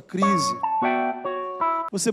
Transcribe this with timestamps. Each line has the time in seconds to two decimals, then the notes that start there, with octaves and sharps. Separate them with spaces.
0.22 F#2 C#5
0.63 A5
0.82 B3 F#4 D5 E5 G5
1.25 F#4 C#5
1.61 E4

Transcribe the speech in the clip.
crise, você